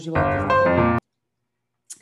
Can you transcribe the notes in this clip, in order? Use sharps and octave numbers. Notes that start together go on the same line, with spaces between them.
G1
G2
C5
F2
A#2